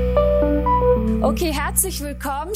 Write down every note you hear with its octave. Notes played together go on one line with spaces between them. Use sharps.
D5
D4
B5
B4
A3